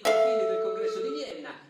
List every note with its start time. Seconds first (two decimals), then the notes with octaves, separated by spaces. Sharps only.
0.05 A4 E5 F5